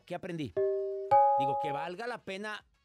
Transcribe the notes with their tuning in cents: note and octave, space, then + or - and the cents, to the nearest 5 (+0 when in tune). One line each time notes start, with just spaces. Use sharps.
G4 -5 D#5 -5
C#5 +0 G#5 +0 D#6 +0